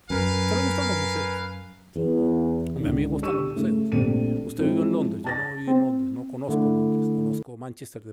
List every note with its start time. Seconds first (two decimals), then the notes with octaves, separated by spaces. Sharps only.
0.10 F#2 A#4 B4 F5 G#5
1.95 E2
2.80 C#2 D3
3.23 D3 G4 C#6 E6 D#7 E7
3.56 C#3 A3
3.92 A#1 A3 C4 G4 A4 D#7
4.58 F3 G#3 C4 E4
5.24 A5 A6 A#6
5.67 C4
6.48 D3 A3 E4